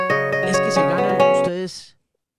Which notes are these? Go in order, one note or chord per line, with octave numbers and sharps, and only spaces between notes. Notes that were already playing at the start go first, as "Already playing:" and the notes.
Already playing: F#3 C#5
C#3 D#5
D#5
F#3
C#5
C#3 C#4
B3
F#3
C#4